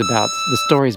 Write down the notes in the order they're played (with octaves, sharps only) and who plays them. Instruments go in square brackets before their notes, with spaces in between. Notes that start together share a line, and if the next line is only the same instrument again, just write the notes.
[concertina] E6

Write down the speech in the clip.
about the stories